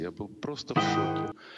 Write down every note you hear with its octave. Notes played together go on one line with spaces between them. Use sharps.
G#2 D#3 E4 F#5 G5 D#6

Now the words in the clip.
Я был просто в шоке.